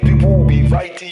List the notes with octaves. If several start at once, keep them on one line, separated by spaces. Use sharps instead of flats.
C#2 A2